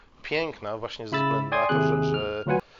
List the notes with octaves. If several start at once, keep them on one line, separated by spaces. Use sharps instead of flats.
C#3 E4 B5 E6 A6
D5 G5 G#5 C6 D#6 G#6
D#2 C3 E4 G#4 F#6
F6
D2 F#3 F4 B4 F#5 G#5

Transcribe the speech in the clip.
piękna właśnie ze względu na to, że, że